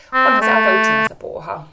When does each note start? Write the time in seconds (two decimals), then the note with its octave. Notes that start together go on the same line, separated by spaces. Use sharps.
0.14 C4
0.41 A3